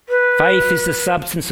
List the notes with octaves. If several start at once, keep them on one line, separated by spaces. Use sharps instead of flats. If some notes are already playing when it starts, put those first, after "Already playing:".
B4